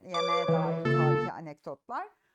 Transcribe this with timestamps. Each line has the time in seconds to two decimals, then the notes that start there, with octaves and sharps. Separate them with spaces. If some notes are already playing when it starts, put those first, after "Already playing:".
0.14 B4 C#5 D6
0.48 E3
0.85 C#3 A#3 F4 A4